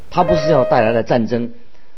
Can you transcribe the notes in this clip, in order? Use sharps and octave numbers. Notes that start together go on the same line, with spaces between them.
C5
D#5